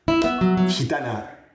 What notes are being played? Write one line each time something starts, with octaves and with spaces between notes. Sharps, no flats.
E4
B3 E5
F#3
F#3